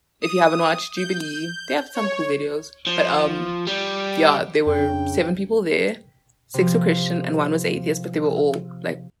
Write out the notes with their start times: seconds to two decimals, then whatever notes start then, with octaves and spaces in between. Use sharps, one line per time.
0.21 D#6
0.96 G6
1.95 C#5
2.87 F3
3.67 G3
4.66 F2 C#3 D4 G5
6.54 C3 F3